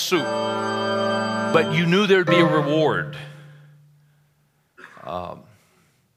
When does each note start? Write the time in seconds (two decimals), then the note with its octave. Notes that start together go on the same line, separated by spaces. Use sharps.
0.15 A2 G3 G6
2.27 D3 F3 E4 C5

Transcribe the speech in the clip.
soup. But you knew there'd be a reward. Um,